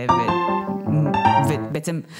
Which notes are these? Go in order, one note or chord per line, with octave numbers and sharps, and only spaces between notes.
F3 A#5 D6
F3 A5 C6
G3
G3
A2
G3
A5
A2 G5 A#5
A2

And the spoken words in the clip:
ו ובעצם